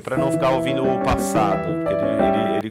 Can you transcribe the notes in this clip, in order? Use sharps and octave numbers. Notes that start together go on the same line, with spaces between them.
E3 E5
E3
E4
C#4
G3
C#4
G3
E3
E4 E5
E3
E4 D5
C#4
G3 E5
E4